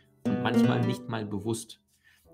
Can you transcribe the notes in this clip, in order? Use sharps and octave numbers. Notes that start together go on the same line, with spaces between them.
B2 B3
A#3
B2 B3
G3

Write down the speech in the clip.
Und manchmal nicht mal bewusst.